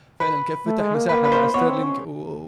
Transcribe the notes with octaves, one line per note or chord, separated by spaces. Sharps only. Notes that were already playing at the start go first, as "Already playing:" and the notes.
B4
A3
G#3
A#3
A#3 B4
B4
C5
B3 C#5
C4
C#4